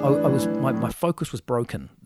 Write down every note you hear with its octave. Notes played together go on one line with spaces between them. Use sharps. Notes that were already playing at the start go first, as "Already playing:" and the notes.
Already playing: A2 E3 D4 G#4
B4
A2 E3 B4
A2 E3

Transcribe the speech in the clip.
I, I was my, my focus was broken.